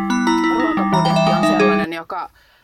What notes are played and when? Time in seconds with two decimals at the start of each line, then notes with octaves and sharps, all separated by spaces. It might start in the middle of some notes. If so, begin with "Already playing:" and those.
Already playing: G3 E4
0.10 B3 B5
0.27 E4 A#5
0.44 E4
0.60 D#4
0.77 G3
0.93 E3 A#5
1.05 G5
1.10 G3
1.16 E5
1.26 G#3 G5
1.43 D#4 E5
1.60 G3 G#4